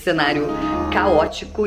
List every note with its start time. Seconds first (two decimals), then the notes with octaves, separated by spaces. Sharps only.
0.17 D#4
0.26 C#3 F4
0.49 G#3 D#4
0.62 D#4
0.72 D#2 F4
0.95 D#2 G#4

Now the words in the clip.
cenário caótico